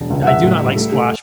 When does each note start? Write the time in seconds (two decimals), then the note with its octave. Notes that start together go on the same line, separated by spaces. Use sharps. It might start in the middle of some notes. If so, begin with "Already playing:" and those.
Already playing: E1
0.10 C#2
0.22 F#5
0.27 C#2 E5
0.43 A2
0.60 G3
0.76 A3
0.92 A3